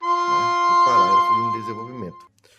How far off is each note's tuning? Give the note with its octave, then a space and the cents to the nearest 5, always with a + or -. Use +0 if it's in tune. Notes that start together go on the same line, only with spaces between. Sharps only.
F4 +0 C6 +5